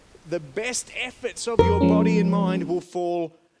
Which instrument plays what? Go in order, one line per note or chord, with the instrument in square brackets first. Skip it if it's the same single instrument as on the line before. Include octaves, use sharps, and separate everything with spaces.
[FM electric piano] F2 [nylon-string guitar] A#4
[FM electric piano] F3 G#3 C#4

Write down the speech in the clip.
the best efforts of your body and mind will fall